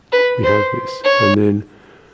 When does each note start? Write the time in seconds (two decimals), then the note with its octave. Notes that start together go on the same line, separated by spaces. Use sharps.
0.12 B4
0.43 C5
1.04 C#5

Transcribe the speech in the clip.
We have this. And then